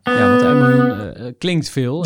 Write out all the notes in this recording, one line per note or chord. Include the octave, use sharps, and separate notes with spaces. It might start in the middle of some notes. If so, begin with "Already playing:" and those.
B3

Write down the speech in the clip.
Ja, want 1 miljoen eh, klinkt veel.